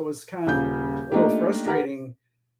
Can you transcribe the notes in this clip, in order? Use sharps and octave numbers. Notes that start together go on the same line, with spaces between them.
D#1 C#3 F4 F5 G6
A3 A#3 D4 D#4 F4 G4
G4 A#4 B4 F#5